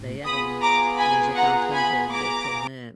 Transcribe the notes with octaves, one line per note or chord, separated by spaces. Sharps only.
B3 F4 G#4 B5 D#6
A#5 D6
G#5 B5
F#5 A#5
G#5 B5
A#5 D6